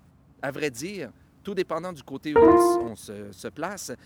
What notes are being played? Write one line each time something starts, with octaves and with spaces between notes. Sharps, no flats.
A#4
E4
F4